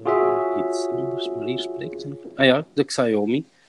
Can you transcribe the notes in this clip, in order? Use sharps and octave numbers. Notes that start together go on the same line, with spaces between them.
F4 F#4 G#4 C#5 E5